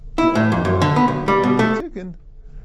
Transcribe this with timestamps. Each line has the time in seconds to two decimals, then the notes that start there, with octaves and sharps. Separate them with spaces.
0.18 E4
0.35 A2
0.52 F2
0.65 F#2
0.82 D3
0.96 B3
1.08 B1
1.28 G3
1.44 B2
1.59 A3